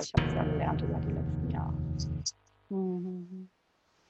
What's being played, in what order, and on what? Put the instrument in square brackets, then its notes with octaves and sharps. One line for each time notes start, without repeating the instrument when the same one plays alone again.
[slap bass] F1 D#2 B2 D#3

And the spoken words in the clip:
Ich habe es ja gelernt über die letzten Jahre. Mhm.